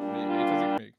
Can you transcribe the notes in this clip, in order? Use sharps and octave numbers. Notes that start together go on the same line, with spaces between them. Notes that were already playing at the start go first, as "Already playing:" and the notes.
Already playing: A#2 G3 D4
F4